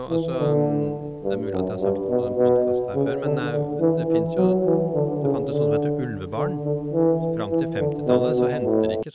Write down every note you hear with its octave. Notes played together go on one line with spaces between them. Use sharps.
E3
D3
G2
F#2
G2
B2
B2
C#3
D3
D3
E3
E3
F#3
E3
D3
C#3
D3
D3
D3
E3
E3
D3
B2
B2
A2